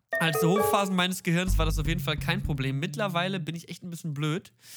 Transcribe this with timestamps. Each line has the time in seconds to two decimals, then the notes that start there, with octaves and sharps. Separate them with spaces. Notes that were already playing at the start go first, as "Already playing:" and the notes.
0.13 E5
0.34 A4 F#5
0.56 G#4 D5 G#5
1.47 G1
1.85 C#3
2.18 C#3
2.44 D3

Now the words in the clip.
Als zu Hochphasen meines Gehirns war das auf jeden Fall kein Problem. Mittlerweile bin ich echt ein bisschen blöd.